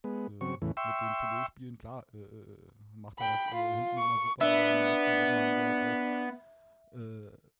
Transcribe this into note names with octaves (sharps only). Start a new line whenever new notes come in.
G#3 B3
C#3 F#3 C4 C#6
E2 A2 C#3 E3
E5 G5 C6 C#6 E6
G5 B5
F4
C#6
B3 D4 E5